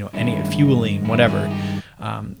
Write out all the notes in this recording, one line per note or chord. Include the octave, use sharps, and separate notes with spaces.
G2 D#3 G#3 C#4 E4
D#4
G2 D#3 G#3 C#4 E4
E4 G#4
D#4 G4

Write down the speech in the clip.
know, any fueling, whatever. Um,